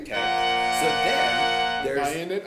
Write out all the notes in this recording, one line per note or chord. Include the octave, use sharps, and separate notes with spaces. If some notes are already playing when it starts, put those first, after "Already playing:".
A#2 F3 A#3 F#5